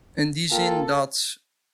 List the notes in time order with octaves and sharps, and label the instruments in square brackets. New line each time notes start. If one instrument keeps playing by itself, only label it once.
[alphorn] A#3 [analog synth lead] F4 [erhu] A4 [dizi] G5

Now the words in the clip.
In die zin dat